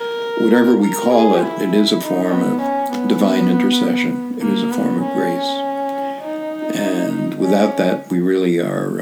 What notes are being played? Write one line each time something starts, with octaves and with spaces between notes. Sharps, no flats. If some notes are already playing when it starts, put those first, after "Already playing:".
Already playing: A#4
A#4
G#4
E4
D#4
B3
C#4
B3
A#3
B3
C#4
D#4
C#4